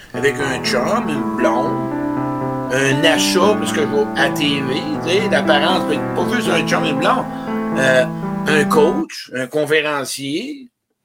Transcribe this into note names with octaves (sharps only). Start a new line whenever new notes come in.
B2
E2
A3
A3
E4
E4
C3
D4
C3
C3
C3
D4
G3
A2
A2
A2
E3
A2
C4
B2
G3
E4
C4
B2
A3
E3
C4
C4
C4
A3
E3
E3
G3
G3
B3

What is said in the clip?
Avec un chum, une blonde, un achat, parce que je vois à TV, tu sais, l'apparence peut être pas juste un chum, une blonde, euh, un coach, un conférencier,